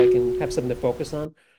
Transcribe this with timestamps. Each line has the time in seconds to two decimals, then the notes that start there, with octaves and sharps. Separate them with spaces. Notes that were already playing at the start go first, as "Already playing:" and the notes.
Already playing: F#4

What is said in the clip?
I can have something to focus on.